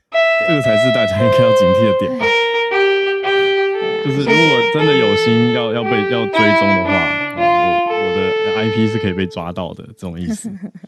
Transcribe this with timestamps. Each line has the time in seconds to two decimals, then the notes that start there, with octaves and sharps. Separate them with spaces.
0.13 E5
0.65 E5
1.17 C5
2.20 A#4
2.72 G4
3.24 G4
3.75 A4
4.27 A#4
4.79 A4
5.82 G4
6.34 E4
6.85 D4
7.38 F4
7.89 A4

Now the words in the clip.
这个才是大家应该要警惕的点吧。对啊，就是如果真的有心要要被要追踪的话，哦，我我的 IP 是可以被抓到的，这种意思，